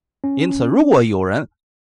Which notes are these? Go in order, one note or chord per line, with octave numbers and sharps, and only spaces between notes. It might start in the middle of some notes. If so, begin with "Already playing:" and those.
C#4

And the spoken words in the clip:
因此，如果有人